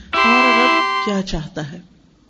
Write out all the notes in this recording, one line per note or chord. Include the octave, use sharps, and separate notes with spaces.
E4 G4 C6